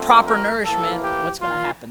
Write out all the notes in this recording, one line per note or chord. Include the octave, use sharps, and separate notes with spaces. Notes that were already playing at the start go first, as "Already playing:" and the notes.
Already playing: F2 D3 A3 C4
A#4
A2 E3 A#3 A4
G4
A#2 F4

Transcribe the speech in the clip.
proper nourishment, what's going to happen?